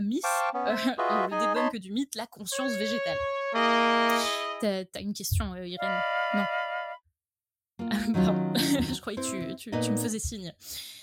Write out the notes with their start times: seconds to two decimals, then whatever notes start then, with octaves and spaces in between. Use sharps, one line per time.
0.24 C5 F5 G5 A5 C#6 D6
0.54 B3 C#4
0.69 C5 E5
0.98 F4 F#4 G#4 B4 D#5 E5
1.31 D#4 G#4 D#5 G#5
1.56 D#4 C#5 A5 B5 C6
2.52 C#5
3.54 A#3 E4 G#4 D#5
5.78 D5 D#5 F5 B5
7.79 A#3 F4
8.14 D#3 F#3 C#4 D#4 F4
9.17 C4 E4 C5
9.72 A#2 B3 D#4 D#5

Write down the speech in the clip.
Myth, le debunk du mythe, la conscience végétale. T'as as une question, Irène? Pardon, je croyais que tu, tu, me faisais signe.